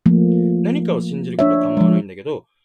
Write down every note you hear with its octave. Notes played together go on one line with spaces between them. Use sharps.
F3 A3 A#3
D4 C#5 E5
F3 G#3